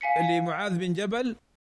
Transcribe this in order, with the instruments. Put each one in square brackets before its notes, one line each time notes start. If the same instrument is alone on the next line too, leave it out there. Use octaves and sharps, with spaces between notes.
[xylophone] F5 G#5 B6 C#7